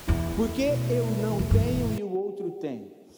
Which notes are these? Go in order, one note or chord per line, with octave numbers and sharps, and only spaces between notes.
E2 E4
E4
A3
B2
E4
A3
E3
E2
G2 E3
E3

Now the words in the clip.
Porque eu não tenho e o outro tem.